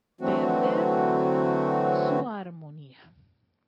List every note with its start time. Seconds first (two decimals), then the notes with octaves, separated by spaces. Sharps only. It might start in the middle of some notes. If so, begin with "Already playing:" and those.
0.21 D3 E3 F#3 A3 C4 F#4